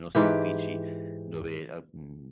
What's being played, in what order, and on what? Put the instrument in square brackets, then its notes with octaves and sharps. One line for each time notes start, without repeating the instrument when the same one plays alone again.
[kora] G#2 E3 G4